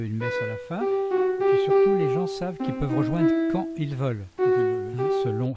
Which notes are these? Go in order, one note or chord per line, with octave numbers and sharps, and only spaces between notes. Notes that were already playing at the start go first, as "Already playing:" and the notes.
B4
G4
F#4
G4
G4
G4
C4
D#4
E4
F#4
G4